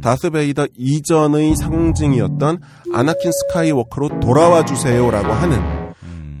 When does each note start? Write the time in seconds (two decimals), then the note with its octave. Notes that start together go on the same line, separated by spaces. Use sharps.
1.50 E1 C#2 D4
1.87 E1
2.07 D3 F#3 A#3 C#4
2.86 F4
3.10 C#5
4.09 C#3 E3 A#3
4.41 A#2 D#3 F3 F#3
4.92 D2 F3 C4 C#4 C5
5.24 E2 G#2 C#3